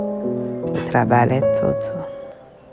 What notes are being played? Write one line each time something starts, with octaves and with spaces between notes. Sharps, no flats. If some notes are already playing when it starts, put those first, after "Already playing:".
Already playing: G#3 D5 D#5
B2
E3
A2
C#5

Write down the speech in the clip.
O trabalho é tudo.